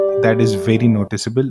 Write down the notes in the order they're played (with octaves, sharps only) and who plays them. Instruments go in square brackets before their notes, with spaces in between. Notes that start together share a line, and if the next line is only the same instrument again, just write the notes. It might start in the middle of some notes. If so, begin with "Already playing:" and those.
Already playing: [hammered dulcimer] G3 D4 [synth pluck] D5
[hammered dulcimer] G4
G3
A3
A#2